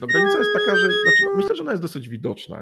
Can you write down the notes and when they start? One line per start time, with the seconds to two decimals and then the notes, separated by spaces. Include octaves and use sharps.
0.08 A#6
0.14 G4
0.25 G#6
0.36 G#4 G#6
0.57 G#6
0.73 G6
0.89 G#6
1.04 A#6
1.21 G4